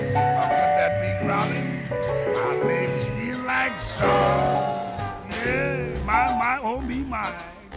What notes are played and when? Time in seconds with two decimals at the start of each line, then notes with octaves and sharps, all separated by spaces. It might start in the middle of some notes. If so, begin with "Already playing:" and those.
Already playing: C#3 G#3 B3
0.15 F#5 A5
0.38 F5
0.50 D5 F#5
1.20 C#3 F3 G#3 C#4
1.91 B4 D5
2.09 A4 C#5
2.26 G#4 B4
2.44 F#4 A4
2.61 C#3 G#3 B3 G#4 B4
4.02 C#3 F#3 B3 B4 D5
4.20 C#5 F5
4.38 D5 F#5
4.55 F5 G#5
5.44 D3 F#3 B3
6.13 F#5 A5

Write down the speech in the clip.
or could that be growling? My legs feel like straws. Yeah, my, my, oh me, my.